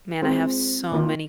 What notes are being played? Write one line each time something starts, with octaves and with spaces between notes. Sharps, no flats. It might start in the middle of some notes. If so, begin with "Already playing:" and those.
G#3 C4 F4 G#4 C5
D#3 A#3 F4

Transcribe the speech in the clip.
Man, I have so many